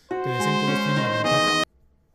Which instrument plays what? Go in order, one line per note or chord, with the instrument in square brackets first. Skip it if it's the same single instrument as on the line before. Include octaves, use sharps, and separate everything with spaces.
[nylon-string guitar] F#4 [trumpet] C5
[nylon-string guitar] G#3
C#4
D#3
[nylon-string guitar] E2 [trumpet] D#5